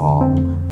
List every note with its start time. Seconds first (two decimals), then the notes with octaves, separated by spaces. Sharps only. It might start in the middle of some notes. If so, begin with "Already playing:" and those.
Already playing: D3
0.09 F2
0.21 C4
0.33 F2